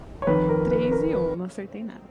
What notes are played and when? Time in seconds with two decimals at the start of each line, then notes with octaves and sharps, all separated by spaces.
0.22 C#5
0.27 F2 D#3 B4
0.49 A#4
0.70 B4
0.82 B4
0.92 A#4
1.13 B4